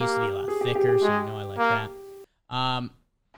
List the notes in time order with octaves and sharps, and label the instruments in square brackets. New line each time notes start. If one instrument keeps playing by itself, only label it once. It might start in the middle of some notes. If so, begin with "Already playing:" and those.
Already playing: [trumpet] A#3 [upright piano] G4
[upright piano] G#4
G4
G4
G4
[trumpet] G#3 [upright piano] G4
[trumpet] A#3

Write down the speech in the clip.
used to be a lot thicker, so you know I like that. Um,